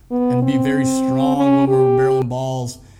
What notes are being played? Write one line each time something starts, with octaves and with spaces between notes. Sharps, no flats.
B3
C4
C#4
G4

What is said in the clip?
and be very strong when we're barreling balls.